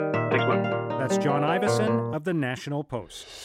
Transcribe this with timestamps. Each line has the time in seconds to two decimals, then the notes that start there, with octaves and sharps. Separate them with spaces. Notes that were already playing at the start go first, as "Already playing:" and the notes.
Already playing: D#3 G3
0.14 A#2 E5
0.32 A#2
0.38 F5
0.51 G3
0.64 F5
0.71 A#2
0.90 D#4
1.10 G3
1.29 B3
1.48 B3
1.67 A#2
1.87 A#2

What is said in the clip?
Thanks, Mark. That's John Ivison of the National Post.